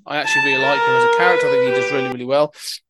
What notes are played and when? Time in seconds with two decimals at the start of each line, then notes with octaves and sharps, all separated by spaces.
0.25 A5
0.61 A#4
1.20 B4
1.69 G4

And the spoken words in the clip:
I actually really like him as a character. I think he does really, really well.